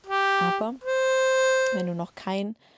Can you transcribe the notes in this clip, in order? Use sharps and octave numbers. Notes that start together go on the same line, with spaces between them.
G4
C5